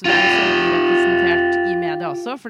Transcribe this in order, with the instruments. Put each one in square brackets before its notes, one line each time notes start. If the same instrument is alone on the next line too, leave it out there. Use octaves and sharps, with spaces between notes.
[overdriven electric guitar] F4 G4